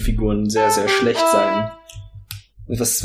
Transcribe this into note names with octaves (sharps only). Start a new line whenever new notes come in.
A4
G4
E4